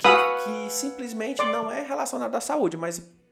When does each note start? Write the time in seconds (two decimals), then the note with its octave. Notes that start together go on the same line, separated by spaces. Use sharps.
0.04 F#4 B4 F5 F#5 G#5 B5 D#6 E6
1.39 D5 C6 D6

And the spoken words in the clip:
Que, que simplesmente não é relacionado à saúde, mas